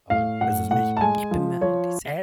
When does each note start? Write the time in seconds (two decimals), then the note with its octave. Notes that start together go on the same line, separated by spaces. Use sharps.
0.10 A2 F5
0.41 A2 F#5
0.71 A2 F#5
0.97 A5
1.01 G#3 G#5
1.31 F3
1.61 F3 C#5